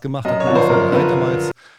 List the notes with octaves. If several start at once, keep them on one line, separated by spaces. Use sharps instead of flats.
F#2 D#5
C#5
D3 F3
C5
F#2 A#4
D3 F3 B4